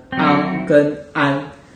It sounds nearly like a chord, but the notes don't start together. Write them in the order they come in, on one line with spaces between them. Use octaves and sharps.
C4 F#3 E4 F#4 D#3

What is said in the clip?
安跟安，